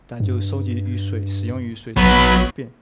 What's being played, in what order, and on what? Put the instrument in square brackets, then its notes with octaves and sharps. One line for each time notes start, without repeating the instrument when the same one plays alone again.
[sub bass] G2
[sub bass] A#1 [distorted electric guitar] F#3 B3 [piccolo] B5